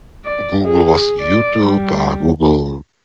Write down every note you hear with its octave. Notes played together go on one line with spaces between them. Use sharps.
D5
G#4
D5
G3